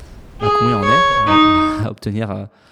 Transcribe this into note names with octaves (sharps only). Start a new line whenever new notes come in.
G#4
C#5
D#4